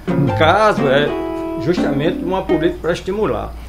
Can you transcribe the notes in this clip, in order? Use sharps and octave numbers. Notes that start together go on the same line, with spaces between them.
A#2 C#3 F3 F#3
A#4 C5 G5 A5
G#3 A#3 C4 F#4 A4
E4 F#4 G#4
A3 C4 D4
D#4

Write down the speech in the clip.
uhum. caso é justamente uma política para estimular.